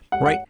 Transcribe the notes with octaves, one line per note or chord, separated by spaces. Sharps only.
F#5
F#5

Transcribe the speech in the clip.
right?